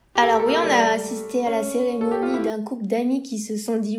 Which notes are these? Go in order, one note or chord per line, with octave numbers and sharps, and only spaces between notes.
G4
A4
A#4
A4
A#3
G3
A3
C#4
A4
G4
F4
E4